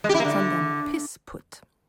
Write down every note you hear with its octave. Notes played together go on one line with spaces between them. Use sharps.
G#3
G4
E4
A#3
D3